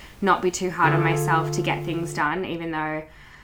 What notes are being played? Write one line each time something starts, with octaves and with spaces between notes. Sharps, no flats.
D3 F4 G#4 A4